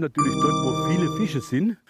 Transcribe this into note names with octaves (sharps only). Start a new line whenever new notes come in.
C2 D#3 D6